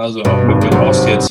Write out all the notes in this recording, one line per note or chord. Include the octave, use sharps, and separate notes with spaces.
G2 B2
G#1
C#3
C3 F#3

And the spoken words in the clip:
also auch mit, mit Horst jetzt.